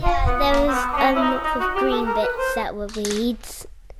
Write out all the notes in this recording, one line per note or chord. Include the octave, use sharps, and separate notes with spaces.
F4
B3
A#3
C4
B3
D4
C#4
E4
D#4
D#4
F#4
G4
A4
A#4
B4
C5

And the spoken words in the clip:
Yeah, there was um lots of green bits that were weeds,